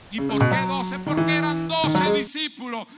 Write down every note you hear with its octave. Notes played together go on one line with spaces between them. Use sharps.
C#3
C#3
B2
F#3
D#3
E3
D#3
F#3
G#3